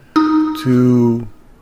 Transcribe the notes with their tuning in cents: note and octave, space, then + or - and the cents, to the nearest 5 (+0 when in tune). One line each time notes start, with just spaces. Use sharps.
D#4 +0 D#6 +0